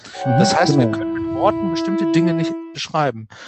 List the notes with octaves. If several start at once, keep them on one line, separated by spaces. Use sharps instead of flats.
C2 C#5 F#5 G5
E4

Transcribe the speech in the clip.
Mhm, Das heißt, genau. wir können mit Worten bestimmte Dinge nicht beschreiben.